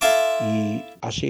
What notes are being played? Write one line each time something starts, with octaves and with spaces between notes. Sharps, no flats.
E4 A4 F5 A5 C6 D6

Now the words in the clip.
y hace,